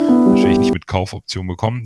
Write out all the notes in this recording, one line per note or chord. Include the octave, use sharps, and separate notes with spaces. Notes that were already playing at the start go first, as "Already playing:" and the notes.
Already playing: D4 E4
B3
G3
G4